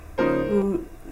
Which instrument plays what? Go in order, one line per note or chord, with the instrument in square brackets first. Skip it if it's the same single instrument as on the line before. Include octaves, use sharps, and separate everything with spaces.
[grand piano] C#3 F3 A#3 D#4 A#4 C5